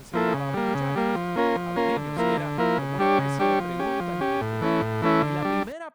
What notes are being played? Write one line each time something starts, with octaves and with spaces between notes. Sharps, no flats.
F3 A#3 E4 A4
C#3
G3 A#3
C#3
G3 A#3
F3
A#3 C#4 F4 A#4
F3
A#3 C#4 F4 A#4
D3
F3 A#3 E4 A#4
D3
F3 A#3 E4 A#4
C#3
G3 D4 G4 C#5
C#3
G3 D4 G4 C#5
F3
C#4 G4
F3
C#4 G4
A2
E3 A3 C#4 E4
A2
E3 A3 C#4 E4
D3
G3 D4